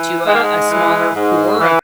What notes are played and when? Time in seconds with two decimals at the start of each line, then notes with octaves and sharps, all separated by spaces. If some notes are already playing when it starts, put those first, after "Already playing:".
Already playing: E3
0.25 G#2 G#3
0.33 A#3
0.40 G#3
0.70 E3
1.15 G#2
1.59 E3